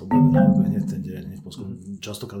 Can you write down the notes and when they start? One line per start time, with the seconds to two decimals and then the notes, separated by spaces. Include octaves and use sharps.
0.11 D3 D#3 B3
0.34 F#3 G3 A3 C5